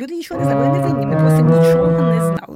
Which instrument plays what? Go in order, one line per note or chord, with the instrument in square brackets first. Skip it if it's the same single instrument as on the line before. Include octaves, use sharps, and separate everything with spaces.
[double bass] C#3
D#3
E3
E3